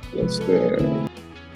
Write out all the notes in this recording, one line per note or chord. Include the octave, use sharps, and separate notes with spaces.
C3 F3 G#3 B4
A4
G#4
D3 A3 C4 E4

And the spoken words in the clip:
este,